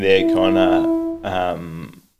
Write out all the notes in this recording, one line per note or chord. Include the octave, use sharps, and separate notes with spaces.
E4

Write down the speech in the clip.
there kind of um,